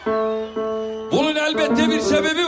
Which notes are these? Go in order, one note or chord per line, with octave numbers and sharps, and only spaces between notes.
A3
A3
A3
A#3
A3
G3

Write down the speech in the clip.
Bunun elbette bir sebebi